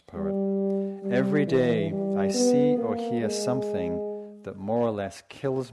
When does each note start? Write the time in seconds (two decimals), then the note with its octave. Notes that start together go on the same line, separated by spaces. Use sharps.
0.17 G3
1.04 G3
1.47 E3
1.91 G3
2.34 B3
2.78 A#3
3.21 G#3